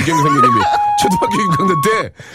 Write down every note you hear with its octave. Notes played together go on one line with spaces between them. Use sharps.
B5
C#6
D#6
C#6
G#5
A#5
C#6